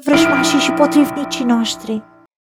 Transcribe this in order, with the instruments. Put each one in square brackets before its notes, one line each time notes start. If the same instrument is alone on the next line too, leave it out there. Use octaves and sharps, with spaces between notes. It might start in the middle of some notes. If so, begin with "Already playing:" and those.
[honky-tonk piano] A#1 E4 F6 D7